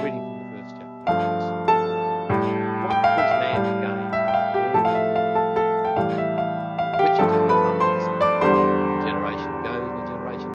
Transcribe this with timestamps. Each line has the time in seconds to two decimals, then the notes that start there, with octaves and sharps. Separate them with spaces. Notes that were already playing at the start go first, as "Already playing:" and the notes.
Already playing: B2 G3 E5
1.07 G2 F3 A3 F5
1.68 A4 A5
2.29 A2 G3
2.91 G5
3.04 F5
3.18 E5
3.31 F5
3.53 A2 G3
4.13 E5
4.28 G5
4.34 F5
4.54 G4 G5
4.74 A2 F3 A3 A4 A5
4.85 F5
4.95 E5
5.16 F5
5.35 A4 A5
5.56 A4 A5
5.85 G5
5.96 A2 E3 G3 F5
6.18 E5
6.38 F5
6.78 F5
6.93 F5
6.99 G4 G5
7.19 G2 F3 A3 A4 A5
7.49 B4 B5
7.80 C5 C6
8.21 D5 D6
8.41 E2 D3 G3 C5 C6